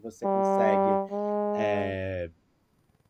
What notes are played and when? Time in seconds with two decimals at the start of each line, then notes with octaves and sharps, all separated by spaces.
0.24 G3
1.12 G#3